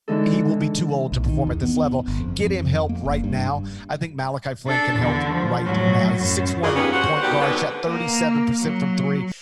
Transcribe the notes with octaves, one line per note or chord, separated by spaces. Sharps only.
D3 E3 G#3 D#4 A4
B1
D#3
E2
B3
G1
F2
F2
A#3
F#1
G2
D4 A4
E2 D3
F3
A2 F#3
F#2
C#3 F#3 A#3 D4 F4 G#4
D#2 B3 C#4
F#4 C5 C#5 F#5
D#2 B2 G3 G4 F#5
G#2 D3 B3
A#3
F#3